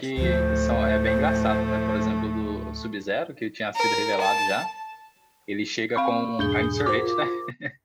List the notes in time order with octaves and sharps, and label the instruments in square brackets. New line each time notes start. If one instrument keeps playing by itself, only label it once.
[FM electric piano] D2 F3 [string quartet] A2 A3 [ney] C5
[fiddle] A#4
A5
[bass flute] C4 [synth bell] F5 B5 C#6
[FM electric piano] E2 G#2 B2 [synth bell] D4 G6 G7 [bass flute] G#4
[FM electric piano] F#4 A#4 C5 [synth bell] D6
[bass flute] F4